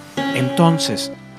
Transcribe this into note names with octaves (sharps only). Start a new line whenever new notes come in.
C#4